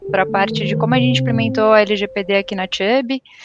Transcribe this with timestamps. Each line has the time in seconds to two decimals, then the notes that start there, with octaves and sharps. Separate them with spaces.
0.02 G4
0.09 D3 A4
0.29 A3
0.51 D#3 A#4
0.62 C5
0.71 D#3 A#4
0.91 C3 C5
1.11 C4
1.32 A2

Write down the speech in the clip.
para a parte de como a gente implementou a LGPD aqui na Chubb,